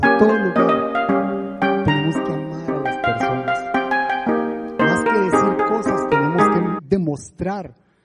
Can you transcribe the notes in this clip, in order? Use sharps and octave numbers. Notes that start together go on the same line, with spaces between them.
A#3 C#4 G4 G#5
C5
A#3 C#4 G4 D#5
D#5
F5
G3 C#4 G4
G3 C#4 G4 G5
A#5
C4 D#4 G4
C4 D#4 G4
G5
F5
C4 G4 G5
F5
C4 G4 G5
G#5
G5
A#3 D#4 G4
A#3 D#4 G4 C5
A#4
C4 D#4 G4 G#4
G#4
C4 D#4 G4
A#4
G#3 D#4 G4 G#4